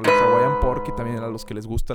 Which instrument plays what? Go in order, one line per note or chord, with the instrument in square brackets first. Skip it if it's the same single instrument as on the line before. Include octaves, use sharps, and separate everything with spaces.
[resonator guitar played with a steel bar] G#2 B4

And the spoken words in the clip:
la Hawaiian Pork y también a los que les gusta